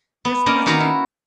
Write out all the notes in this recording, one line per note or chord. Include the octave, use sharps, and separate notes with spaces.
B3
A#3 C#4 D5 D#5
D#3 D#4 F#4 B4 F5 A#5
E4